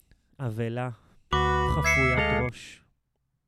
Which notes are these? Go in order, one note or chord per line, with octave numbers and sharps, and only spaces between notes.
D2 F#4 B4 D6
E5 E6 G#6 C7 C#7
G#3 A4 D#5 F5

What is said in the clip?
אבלה, חפוית ראש,